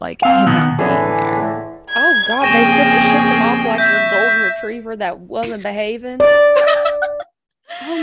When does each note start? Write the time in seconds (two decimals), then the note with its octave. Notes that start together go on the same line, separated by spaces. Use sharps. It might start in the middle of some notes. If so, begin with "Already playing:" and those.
0.22 C4 F5
0.47 B2 D#3 B3
0.79 A2 D3 E3 G#4
1.90 G#6
2.42 F2 C#3 A#3 G#4 G5 C#6 A#6 E7
3.78 E5 G6
6.20 D5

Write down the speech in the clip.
like him not being there. Oh God, they sip- shipped him up like your golden retriever that wasn't behaving. oh